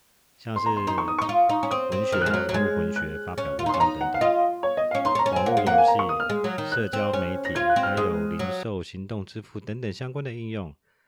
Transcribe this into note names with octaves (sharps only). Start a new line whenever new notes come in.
C6
A#5
C6
D#4 C6
C#6
D#6
D#4 C#6
F4
D#4
C#4
C4 D#6
C4
D#3 F6
F#6
G#3
F#3 F6
F#3
G#3 G#6
F#6
C#4
F4
D#4
C#4 C6
D#4 A#5
F#5
F5
F4 D#5
C#5
D#5
C#4 F5
D#4 C6
C#4
A#5
C#4
C4 G#5
A#3 F#5
G#3 F5
A#3 F#5
G#5
A#5
C#6
D#6
F6
G#3
F#3
D#3
F#6
C4
C#4
A#6
F4 G#6
F#6
C4
F6
G#3 D#6
F#3